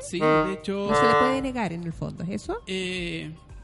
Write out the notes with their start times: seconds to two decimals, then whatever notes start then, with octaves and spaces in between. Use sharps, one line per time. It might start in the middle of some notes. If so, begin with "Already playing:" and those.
0.21 D#3
0.88 D3